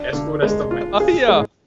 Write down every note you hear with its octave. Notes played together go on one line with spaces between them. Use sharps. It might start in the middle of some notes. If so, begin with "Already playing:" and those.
Already playing: D4
D3
G#3
F4
G#4
G#3